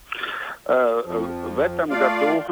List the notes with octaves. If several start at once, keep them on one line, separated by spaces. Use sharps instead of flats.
F2 F3
A3 F4 D5 F5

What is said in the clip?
Э, в этом году